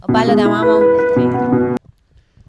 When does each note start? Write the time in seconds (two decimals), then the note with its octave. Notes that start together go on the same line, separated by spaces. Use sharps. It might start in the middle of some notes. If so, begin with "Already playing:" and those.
0.09 B2
0.27 G#3
0.45 E4
0.62 B4
0.81 B4
0.99 B4
1.16 B2
1.34 B3
1.52 B2